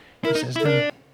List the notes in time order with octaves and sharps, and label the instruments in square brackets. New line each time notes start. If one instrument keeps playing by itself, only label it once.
[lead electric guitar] E4 [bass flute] A#4
[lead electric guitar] D#4
E4
[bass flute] A4
[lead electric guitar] D4 [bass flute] A#4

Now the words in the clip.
He says, Then